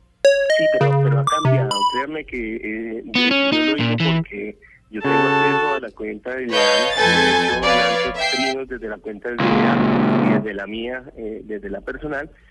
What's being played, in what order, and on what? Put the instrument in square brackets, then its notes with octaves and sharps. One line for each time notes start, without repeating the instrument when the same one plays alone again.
[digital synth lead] C#5
D#5
C#3
D6
C3
B5
[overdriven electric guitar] B3
C#4
D#4
A#2
E3
[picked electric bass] C#3 [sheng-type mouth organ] F#4 [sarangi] A4 [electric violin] A5
[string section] B4 C#5 D#5 F5 A5 G6
F2 A4 B4 G#5 G6 A6
B4 C#5 D5 F5
E5 G5 C7
[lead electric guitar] C#2 A#2